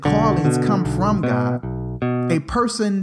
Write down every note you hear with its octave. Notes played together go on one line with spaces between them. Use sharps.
B1 D3
B2
B1
B2
B1
B2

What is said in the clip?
callings come from God, a person